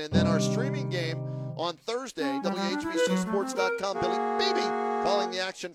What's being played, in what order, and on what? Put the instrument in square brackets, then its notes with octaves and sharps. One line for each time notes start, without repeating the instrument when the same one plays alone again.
[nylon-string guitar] C3 D#3 G3 C4 D4
[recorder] C#4
G3
G3
D4
E4
B4
F#3
A3
C4
A#4
[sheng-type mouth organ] A#3 F#4 G#4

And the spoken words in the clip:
And then our streaming game on Thursday, WHBCSports.com. Billy Beebe calling the action